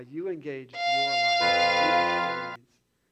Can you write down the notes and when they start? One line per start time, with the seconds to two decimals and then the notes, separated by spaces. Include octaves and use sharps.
0.76 F5
1.41 F2 F4 B4